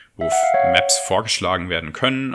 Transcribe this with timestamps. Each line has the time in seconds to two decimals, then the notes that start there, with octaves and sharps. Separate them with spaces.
0.21 E5
0.32 F#5
0.43 F5
0.54 C#5